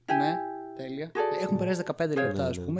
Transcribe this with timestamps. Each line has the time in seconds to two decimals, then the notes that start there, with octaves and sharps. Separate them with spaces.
0.08 E4 G4 G#5
1.15 F#4 G#4 A4 D5
2.16 G#4 C5 C#5 F5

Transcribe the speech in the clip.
Ναι. Τέλεια. Ε, Έχουν περάσει 15 λεπτά, ας πούμε.